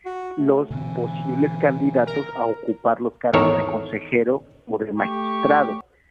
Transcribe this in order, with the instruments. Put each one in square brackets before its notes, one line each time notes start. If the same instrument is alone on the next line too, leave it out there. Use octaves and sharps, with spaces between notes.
[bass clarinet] F#4
A3
[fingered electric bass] B2 D3 C4 [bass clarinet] E3
[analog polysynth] A#4
[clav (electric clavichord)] G#1 E2 D#3 A4 A#4 C#5
[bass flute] A3 [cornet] G4 [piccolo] C#6